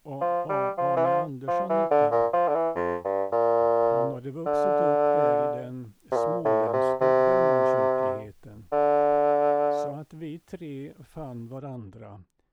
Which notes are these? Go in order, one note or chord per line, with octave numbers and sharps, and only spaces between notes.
F3
G3
F3
E3
F3
F3
E3
D3
A#2
F3
D3
E3
F2
G2
A#2
D3
C3
A#2
A2
A#2
C3
C3
D3